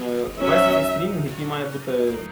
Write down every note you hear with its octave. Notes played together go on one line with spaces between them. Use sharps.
F#3 C#4 E5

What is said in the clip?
весь цей стрімінг, який має бути